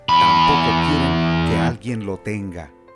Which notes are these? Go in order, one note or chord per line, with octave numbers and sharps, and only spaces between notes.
E2 B5